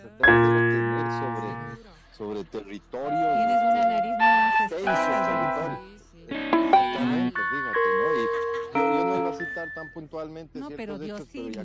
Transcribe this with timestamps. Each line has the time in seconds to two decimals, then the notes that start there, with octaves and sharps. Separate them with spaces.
0.23 A#2 G#6
3.08 F5
4.21 A5
4.87 C4 B4 E5 G5 G#5 F#6
6.31 C#4 D#4
6.53 E4
6.73 F#4 G5 B5
6.98 B2 B3
7.35 C#6 F#6 A6
7.73 A#4 C6 C#6 G#6 A#6
8.75 C#4 A4 F5 A#5 E6 D7
9.40 A6